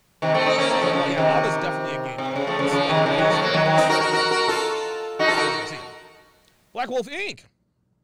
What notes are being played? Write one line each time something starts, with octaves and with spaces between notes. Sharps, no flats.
C3 D#3
A3 C4
C4 D#4
A#3 C#4
A3 C4
C#3 F3
D#3
C#3 F3
C#3
C3 D#3
C3
C#3
F3 A3
C#3 F3
C#3 F3
C3 D#3
C#3 F3
D#3 F#3
F3 A3
F#3 A#3
D#3 F#3
D#3 F#3
C4 D#4
F#4 A#4
F#4 A#4
F#4 A#4
F#4 A#4
F4 A4
D#4 F#4
F4 A4
F#4 A#4